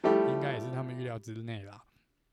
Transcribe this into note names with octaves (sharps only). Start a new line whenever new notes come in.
F3 G3 A3 E4 F4 G4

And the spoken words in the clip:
应该也是他们预料之内啦。